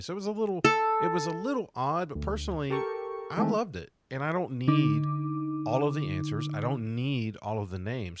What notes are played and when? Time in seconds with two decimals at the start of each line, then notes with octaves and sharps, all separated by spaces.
0.65 A4
2.15 D2
2.70 G4 A4 A#4 C#6
3.37 D#3 E3 G#3 A3
4.68 D3 D#4 D6